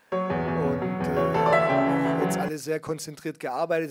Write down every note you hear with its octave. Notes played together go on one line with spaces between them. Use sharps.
F#3 C#5
E2
E2
B2
F#3
E2
E3 C#5
D2 A4
D5
D2 E5
C#3 G5
E3
D2
F#3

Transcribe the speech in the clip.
und äh, auch jetzt alle sehr konzentriert gearbeitet.